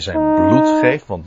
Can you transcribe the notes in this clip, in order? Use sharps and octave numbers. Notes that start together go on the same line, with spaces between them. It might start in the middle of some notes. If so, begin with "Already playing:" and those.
D#4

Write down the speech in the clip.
zijn bloed geeft, want